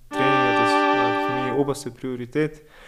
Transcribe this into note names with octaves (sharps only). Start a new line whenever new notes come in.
D4 G4